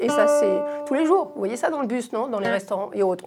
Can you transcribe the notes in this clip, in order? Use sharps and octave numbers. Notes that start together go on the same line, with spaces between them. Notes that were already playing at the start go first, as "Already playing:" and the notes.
D4
A#3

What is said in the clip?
Et ça, c'est tous les jours. Vous voyez ça dans le bus, non? Dans les restaurants et autres.